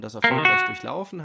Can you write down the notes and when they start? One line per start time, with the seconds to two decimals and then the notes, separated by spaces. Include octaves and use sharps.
0.24 A#3
0.31 C3
0.38 D#3
0.45 F#4